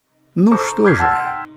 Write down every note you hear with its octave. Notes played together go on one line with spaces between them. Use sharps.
A4 C5 A#5 C#6 D6
D6 F6 G6 G#6 B6 C7
F#5 A5 C6 E6 F6
G5